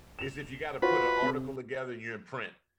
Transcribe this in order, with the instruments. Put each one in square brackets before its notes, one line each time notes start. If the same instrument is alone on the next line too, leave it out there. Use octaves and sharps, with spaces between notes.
[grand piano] E7 F7
[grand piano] F4 F#4 C5 [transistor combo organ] B4
[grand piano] C3